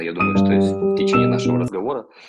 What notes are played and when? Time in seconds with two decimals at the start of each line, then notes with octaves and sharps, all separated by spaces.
0.20 G2 D#6 D#7
0.35 G2
0.51 G3
0.66 G3
0.82 G3
0.98 G3
1.13 B2 E6 E7
1.29 G3
1.45 B2